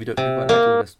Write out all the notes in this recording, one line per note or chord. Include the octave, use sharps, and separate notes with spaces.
C3
A#3